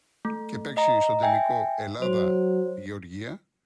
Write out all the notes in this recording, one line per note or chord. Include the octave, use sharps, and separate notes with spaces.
A3
D#5 A#5
E5 G5 G#5
F#3 C5